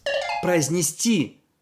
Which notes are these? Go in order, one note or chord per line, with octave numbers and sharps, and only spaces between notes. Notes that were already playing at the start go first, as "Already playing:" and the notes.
C#5
D5
F5
G#5